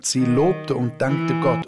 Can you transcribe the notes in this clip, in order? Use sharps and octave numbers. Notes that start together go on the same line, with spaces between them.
D#3
E3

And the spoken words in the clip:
Sie lobte und dankte Gott.